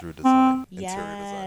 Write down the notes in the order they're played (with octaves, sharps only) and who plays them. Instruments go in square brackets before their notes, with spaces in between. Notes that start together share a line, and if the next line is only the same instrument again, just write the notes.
[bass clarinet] C4